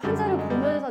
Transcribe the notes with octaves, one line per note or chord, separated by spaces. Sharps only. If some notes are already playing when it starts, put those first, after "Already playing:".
F#2 D3 F#3 G3
G#3
G3
G#3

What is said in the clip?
환자를 보면서